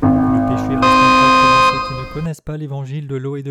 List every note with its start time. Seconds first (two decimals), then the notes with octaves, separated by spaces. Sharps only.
0.02 G#1
0.82 C5 D#6